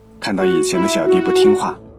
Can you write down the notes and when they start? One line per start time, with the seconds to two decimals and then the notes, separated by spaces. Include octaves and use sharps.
0.39 F#4
0.74 E4
1.06 F#4